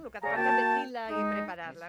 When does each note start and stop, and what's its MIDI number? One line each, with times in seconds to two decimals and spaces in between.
0.23 0.34 68
0.23 0.34 73
0.23 0.34 74
0.23 0.34 77
0.23 0.34 82
0.36 0.82 58
0.36 0.82 66
0.36 0.82 79
0.36 0.82 81
1.10 1.44 56
1.10 1.44 63